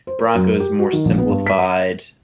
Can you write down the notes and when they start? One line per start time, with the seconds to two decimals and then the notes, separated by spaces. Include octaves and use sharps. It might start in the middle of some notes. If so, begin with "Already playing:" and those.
0.07 C5
0.19 A#4
0.35 F#2
0.46 A#4
0.60 G4
0.79 F#4
0.93 D#3
1.05 A#1
1.18 B3
1.29 G2
1.47 B6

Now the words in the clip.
Broncos more simplified